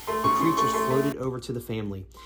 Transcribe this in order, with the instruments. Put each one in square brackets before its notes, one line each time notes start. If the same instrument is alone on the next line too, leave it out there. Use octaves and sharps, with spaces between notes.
[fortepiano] A3 C6
C#3 C#6
C#3 C6
A3 C#6
A3 C6
A3